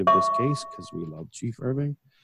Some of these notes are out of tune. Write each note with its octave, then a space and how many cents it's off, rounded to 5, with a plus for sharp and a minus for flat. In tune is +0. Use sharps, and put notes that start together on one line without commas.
E5 +0 C#6 +15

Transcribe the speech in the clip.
of this case because we love Chief Irving.